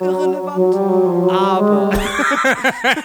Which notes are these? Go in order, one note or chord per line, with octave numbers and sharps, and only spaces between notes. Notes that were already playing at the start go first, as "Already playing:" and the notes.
Already playing: F#3
F#3
G3
F#3
F3
F#3
G3
G#3
G3